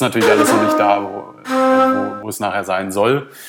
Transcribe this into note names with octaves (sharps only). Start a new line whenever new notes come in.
A#4
G#4
D#4
C4
F4
D#4
C4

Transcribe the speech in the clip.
natürlich alles noch nicht da, wo, äh, wo, wo es nachher sein soll.